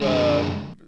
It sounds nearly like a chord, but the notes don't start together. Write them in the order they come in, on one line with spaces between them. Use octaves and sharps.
G#3 D3 F#2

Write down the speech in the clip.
Uh,